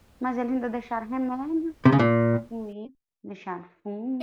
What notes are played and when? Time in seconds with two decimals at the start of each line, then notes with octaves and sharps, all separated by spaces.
1.85 C3
1.92 C#3
1.99 A#2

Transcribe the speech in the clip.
Mas eles ainda deixaram remédio, deixaram comida, deixaram fumo.